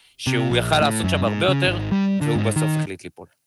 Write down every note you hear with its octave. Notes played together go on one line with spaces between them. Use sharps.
C3
A#1
A2
F#2
G#2
C#3
G#1
G3
D3
G#2
D#3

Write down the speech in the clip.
שהוא יכל לעשות שם הרבה יותר, והוא בסוף החליט ליפול.